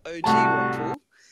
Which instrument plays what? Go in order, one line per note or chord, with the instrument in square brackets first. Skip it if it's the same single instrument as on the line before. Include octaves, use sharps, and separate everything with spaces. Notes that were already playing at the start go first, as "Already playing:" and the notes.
[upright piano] C2 A2 A5 [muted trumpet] F#4